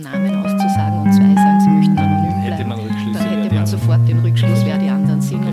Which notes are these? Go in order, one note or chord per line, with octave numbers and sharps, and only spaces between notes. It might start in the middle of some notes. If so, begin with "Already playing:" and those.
G3 C#5
D#5
G3 D#5
G5
G#2
G3
G3 G#5
D#3
G2 G5
G2
G#2
G#3
G#3 E5
G#2
A#2
A#2
G3 C#5
G3
C#3
G#3